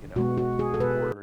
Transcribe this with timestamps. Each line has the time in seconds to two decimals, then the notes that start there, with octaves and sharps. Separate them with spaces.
0.16 B2 G#3 B3 F#4
0.38 F#4
0.59 G#4
0.74 A4
0.79 B2 G#3 B3 B4